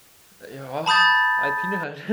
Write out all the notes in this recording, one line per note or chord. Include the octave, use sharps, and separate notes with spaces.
A5 B5 D#6 G6 A6